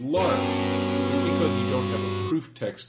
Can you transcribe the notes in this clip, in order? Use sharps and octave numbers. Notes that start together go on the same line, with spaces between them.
G2 B3 C#4 F#4 A#4